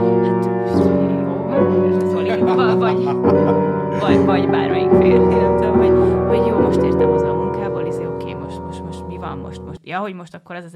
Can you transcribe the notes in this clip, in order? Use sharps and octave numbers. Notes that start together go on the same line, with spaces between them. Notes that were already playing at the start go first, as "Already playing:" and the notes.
Already playing: A#2 F#3 A#4
F#2 C#3 G3
C#5
G2 F#3 B4
B2 F#3
F#2 D3 G3 A#4
B4
A#4
F#2 C#3 G3 G4
G4
G4
F#4
E2 B2 F#3 G4
A#4
A#4
E2 B2 F#3 G4
G4
A#4
E2 C#3 F#3 B4
B4
A#4